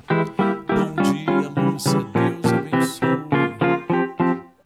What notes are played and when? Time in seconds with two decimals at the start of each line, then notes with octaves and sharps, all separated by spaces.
0.10 E3 G#3 E4 G4
0.39 G3 A#3 E4 G4
0.69 G3 A#3 E4 G4
0.98 G3 C#4 F4
1.28 G3 C#4 F4
1.57 C#3 E3 G3
1.86 C#3 E3 G3
2.15 A#2 F3 A#3 C#4 G4
2.44 A#2 F3 A#3 C#4 G4
2.72 C3 E3 C4 G4
3.02 C3 E3 C4 G4
3.32 C#3 F3 A#3 F4
3.61 C#3 F3 A#3 F4
3.90 F3 C4 G4
4.20 F3 C4 G4